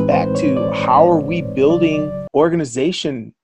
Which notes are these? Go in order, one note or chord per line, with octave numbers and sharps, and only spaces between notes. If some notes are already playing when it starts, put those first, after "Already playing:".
Already playing: A2 E3 G#3 C4 D#4 B4
C5
C#5
D5
C#2 C#3 F#3 D5
D5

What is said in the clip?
back to how are we building organization?